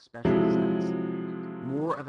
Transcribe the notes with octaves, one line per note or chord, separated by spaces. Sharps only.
C3 F3 F#3 G#3 E4